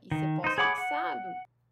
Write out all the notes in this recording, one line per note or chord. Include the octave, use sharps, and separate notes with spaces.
D#3
D#4 C5
G#4 C#5 F#5 B5 D6
F#5